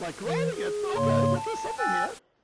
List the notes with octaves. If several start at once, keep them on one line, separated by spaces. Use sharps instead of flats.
E3 A#4
G#4
G#2 C#3 A#3 C#5 C6
A5
G5 G#5 E6 F#6 A6